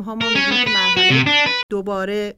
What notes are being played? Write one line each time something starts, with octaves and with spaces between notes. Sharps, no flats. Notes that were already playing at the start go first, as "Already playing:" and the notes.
A#4
C#4
B3
B4
F#4
C3
D4
B4